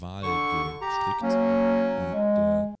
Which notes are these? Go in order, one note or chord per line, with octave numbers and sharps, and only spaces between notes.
D3 C#6
G4 A#5
F#3 A#3 C#4
G#3